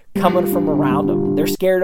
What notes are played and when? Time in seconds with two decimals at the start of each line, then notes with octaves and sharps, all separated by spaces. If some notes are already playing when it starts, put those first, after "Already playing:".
0.15 G3
0.33 F4
0.52 D4
0.70 D3
0.90 G3
1.08 F4
1.27 D4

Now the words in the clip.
coming from around them. They're scared